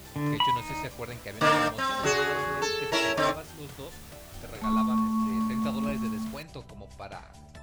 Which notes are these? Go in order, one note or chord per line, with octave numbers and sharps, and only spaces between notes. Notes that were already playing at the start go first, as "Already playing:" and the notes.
D3
B5
D#4
D3 A#3 C4
C4
C#3 F#4 G#4
A4
C#4 E4 A#4
D3 C4
A3 C#6